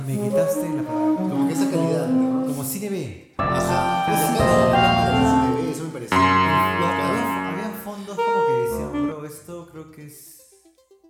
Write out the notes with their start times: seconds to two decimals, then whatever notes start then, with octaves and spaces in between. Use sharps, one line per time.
0.12 G#3
0.32 C#5
0.54 D#4
0.83 D#4
1.17 F#3
1.32 C#4
1.53 C#4
1.72 E3
2.04 C4
3.39 F1 F2 D5 E5 E6
3.68 G5 A5
4.07 E3
4.39 A#1 D#2 A#3 C5 D#5 E5
4.73 F#4 F5 G5
5.12 A3 C4
6.12 F#2 C6
8.18 A#4
8.68 D2
8.92 D4